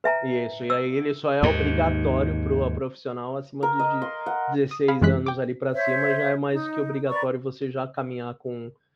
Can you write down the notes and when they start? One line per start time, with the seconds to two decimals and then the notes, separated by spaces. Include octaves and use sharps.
0.04 B4 E5 G#5 A#5
0.70 E6
1.43 D#2 G#2
3.63 A#4
3.79 D#5
4.02 C6
4.26 F#5
4.71 D#6
4.88 G#4 F5 B5
5.01 F#2 E3 G#3 C#4 F#6 B6
5.26 G5 D6
5.73 C5 C#5 E5
6.52 D#4
7.09 B4 D5 A#5 C#6